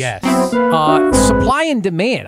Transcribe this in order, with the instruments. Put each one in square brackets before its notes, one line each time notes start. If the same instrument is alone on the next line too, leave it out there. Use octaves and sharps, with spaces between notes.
[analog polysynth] F#3 C4 E4 [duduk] B3
[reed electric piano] A#3 [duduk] B4 [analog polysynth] F5
[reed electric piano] D4 E5 [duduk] F#4
[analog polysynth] A1 G#3 [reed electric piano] G2 C4 [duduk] B4